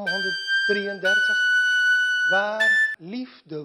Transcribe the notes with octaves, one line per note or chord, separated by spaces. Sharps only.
G6
F#6
A6